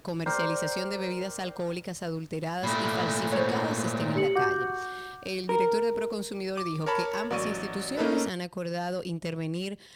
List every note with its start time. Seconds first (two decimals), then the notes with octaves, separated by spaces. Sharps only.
0.26 A#4 C5 D5 G5
2.63 A#2 A3 B5
3.32 C5 C#5
4.16 G4 C#7 F#7
4.35 F#4 D6 G6
5.49 A#4
6.57 D6
6.86 A#4 C#5 A5 B5
7.30 A1 F#3 D5 C#6 D#7
7.97 A3 A#3 C#4 D#4 A4 B4